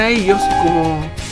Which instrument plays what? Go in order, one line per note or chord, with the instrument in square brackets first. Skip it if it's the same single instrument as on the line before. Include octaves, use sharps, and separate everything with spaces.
[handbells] C4 D#4 G4 G5
G5
G#5